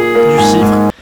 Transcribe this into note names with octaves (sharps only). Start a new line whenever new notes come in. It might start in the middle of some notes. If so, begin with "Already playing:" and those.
Already playing: A#2 A#3 G#4
A#3
G#2 G#5
G#2